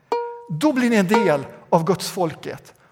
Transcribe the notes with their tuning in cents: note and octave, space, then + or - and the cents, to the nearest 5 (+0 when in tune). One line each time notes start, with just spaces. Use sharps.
A#4 +30
A#4 +10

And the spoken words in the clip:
då blir ni en del av Guds folket.